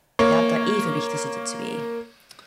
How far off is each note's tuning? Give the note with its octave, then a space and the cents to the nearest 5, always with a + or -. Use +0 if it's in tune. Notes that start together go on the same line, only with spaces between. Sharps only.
A#3 +0 C#5 +0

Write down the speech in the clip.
ja, dat evenwicht tussen de twee?